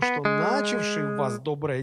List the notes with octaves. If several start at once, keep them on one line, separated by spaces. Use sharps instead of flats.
B3
G#3